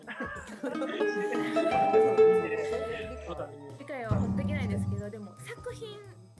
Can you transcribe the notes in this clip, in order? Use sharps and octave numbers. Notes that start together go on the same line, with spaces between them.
D#4
G#4
D#4
E5
G5
A4
A4
E5
G2 A#2 F#3